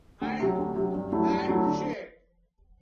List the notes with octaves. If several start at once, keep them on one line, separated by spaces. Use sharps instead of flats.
D2
C3 F#3
D2
C3 F#3
G2
F#3 A3 E4
G2
F#3 A3 E4
D3